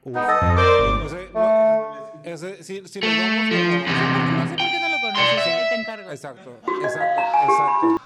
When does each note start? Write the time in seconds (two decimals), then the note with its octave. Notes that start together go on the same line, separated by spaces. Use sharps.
0.15 B3 D#4
0.28 A4 D#5
0.42 F2
0.57 A#4 C5 D5 D6
0.79 G1
1.35 A3
3.03 A3
3.51 F3
3.87 E2 C3
4.60 G5
5.16 D5 C6
5.38 E5
6.68 F#4
6.84 D#5
7.01 F5
7.18 A#5
7.34 G#5
7.48 G4
7.68 B5
7.83 E4